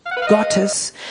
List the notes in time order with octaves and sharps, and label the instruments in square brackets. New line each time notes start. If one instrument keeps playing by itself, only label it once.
[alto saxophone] F5
F#5
B4
F5
D#5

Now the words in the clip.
Gottes,